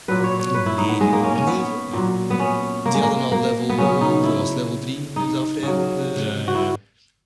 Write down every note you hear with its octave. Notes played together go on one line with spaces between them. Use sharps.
A#2 F#3 B4
C#5
C#5
B4
E4
D#4
B3
G#3
A#3
C#4
C#4
B3
A#2 F#3
B3
C#4
A#3
G#3
A#3
A#3
B3
C#3 F#3 C#4
D#4
E4
D#4
C#3 F#3
F#4
E4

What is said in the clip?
Ik denk negen. of 9. Ja. Die hadden al level, was level 3 zelfrijdende. Ja, ja, ja.